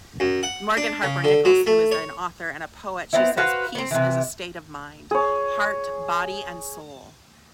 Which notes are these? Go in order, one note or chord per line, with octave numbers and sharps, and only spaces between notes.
F#2
F#5
D4
C#3
D3
F#3
A3
C#5
B3 C4 E4
F#4 B4 C5 F5
B3 C4
C3 E3
G#4 C#5